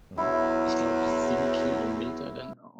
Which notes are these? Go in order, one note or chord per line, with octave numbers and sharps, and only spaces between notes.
E2 F#3 E4